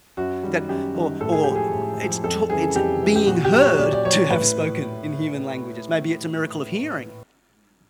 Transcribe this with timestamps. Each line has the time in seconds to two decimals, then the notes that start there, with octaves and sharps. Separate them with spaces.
0.17 F#2 F#4
0.44 D#3 G3
0.69 F#2 G4
0.95 D#3 G3
1.21 A2 A4
1.32 G#4
1.44 F3 G#3 G4
1.55 G#4
1.72 A2
1.98 F3 G#3
2.24 F2 A4
2.49 C#3 E3 G3 G#4
2.75 F2 G4
3.01 C#3 E3 G3
3.15 G4
3.27 A#2 F#4
3.44 G4
3.53 F#3
3.62 C#5
3.79 A#2 D5
3.93 D5
4.05 F#3 C#5
4.30 A2 B4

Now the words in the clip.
that, or, or it's, to, it's being heard to have spoken in human languages. Maybe it's a miracle of hearing.